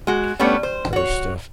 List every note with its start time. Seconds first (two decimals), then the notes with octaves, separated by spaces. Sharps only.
0.07 G#3 F#4
0.39 G3 A3 B3 C#4 D4
0.63 C5
0.93 F#4 C#5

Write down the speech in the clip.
other stuff.